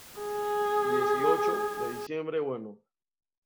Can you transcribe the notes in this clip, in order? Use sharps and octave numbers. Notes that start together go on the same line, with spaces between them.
G#4